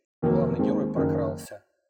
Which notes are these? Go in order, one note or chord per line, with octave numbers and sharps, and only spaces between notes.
F1 D#2 D#3 F#3 A#3
D#2 D#3 G#3 C4
F#1 F#2 D#3